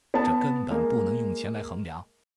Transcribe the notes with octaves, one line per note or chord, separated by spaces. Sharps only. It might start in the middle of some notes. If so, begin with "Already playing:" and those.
B3 A5
G#3 A#3